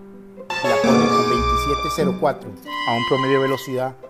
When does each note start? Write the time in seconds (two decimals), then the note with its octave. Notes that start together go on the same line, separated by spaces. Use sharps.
0.50 F3 A5
0.64 E4 G#4 C#5
0.84 F2 G#2 B2 A#3 D6
1.09 G#3 D#4
1.38 B1
2.01 F#3
2.68 B5 C6